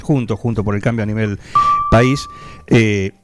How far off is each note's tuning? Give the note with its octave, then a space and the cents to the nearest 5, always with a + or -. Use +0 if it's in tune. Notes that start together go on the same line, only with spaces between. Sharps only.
D6 -10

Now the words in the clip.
juntos juntos por el cambio a nivel país eh,